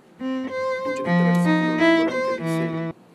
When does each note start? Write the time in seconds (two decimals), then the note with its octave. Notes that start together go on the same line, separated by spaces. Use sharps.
0.20 C4
0.51 C5
1.06 F3
1.45 D#4
1.79 E4
2.11 C5
2.42 E3